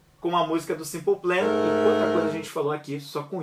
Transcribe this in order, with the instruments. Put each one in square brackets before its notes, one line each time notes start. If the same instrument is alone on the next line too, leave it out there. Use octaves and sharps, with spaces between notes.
[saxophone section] G#2 A3 A#4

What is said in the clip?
Com a música do Simple Plan e quanta coisa a gente falou aqui só com